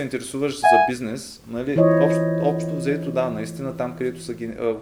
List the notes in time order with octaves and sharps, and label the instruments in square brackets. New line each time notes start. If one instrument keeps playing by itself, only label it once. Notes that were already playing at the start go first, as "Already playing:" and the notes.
[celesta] E5 F#5 [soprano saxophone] G#5
[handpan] E3 E4 F4 C5 C#5 D#5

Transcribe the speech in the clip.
интересуваш за бизнес, нали, общо, общо взето да, наистина там, където са а,